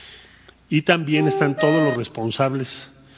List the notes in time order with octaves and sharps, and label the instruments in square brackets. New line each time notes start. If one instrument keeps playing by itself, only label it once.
[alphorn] G4
[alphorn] C#4 [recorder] D#5